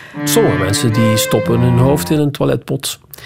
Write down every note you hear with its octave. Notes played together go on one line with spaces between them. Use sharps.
D3
C5
F2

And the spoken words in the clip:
Sommige mensen die stoppen hun hoofd in een toiletpot.